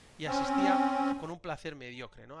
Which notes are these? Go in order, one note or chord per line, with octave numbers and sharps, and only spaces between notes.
C4 C#4